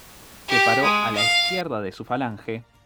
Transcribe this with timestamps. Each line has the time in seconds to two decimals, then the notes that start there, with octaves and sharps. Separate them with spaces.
0.48 G4
0.82 G#3
1.15 F5